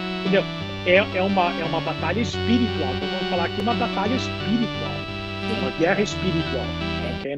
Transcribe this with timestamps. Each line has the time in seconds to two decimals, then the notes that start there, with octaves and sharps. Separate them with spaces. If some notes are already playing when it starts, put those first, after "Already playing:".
Already playing: F#3 E4
0.26 E3 D4
0.61 G2
0.95 G2 C#4
1.12 E4
1.29 G3 D4
1.46 C#4
1.64 D3 C#4
1.87 E4
1.98 F#2
2.33 F#2 F#4
2.67 G3
3.01 F#3 F#4
3.37 G2
3.70 F#3 E4
3.93 D4
4.05 G2
4.16 E4
4.40 D3 F#4
4.62 D4
4.74 G2
4.85 E4
5.08 G2
5.42 G3
5.77 D3
6.11 E2
6.39 G4
6.46 E2 F#4
6.64 D4
6.81 G3 E4